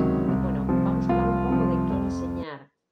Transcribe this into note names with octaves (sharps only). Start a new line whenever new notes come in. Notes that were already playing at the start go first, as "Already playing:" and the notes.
Already playing: C#2 C3 D#3 F#3 C#4
C2
C3 F3
C2 F4
C3 F3
F2